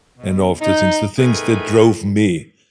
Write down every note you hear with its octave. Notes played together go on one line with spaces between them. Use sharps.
B2
D#4
D#3 A3 G#4 A#4 B4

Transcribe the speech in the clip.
and all of the things. The things that drove me